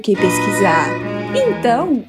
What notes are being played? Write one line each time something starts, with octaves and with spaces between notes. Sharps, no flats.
A#2 F#3 D4 B4 D#5
G#3
D#2 E3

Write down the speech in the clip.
que pesquisar. Então,